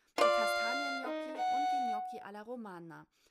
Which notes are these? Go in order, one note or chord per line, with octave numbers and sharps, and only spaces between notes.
F4 D5 F5
D#4
F#5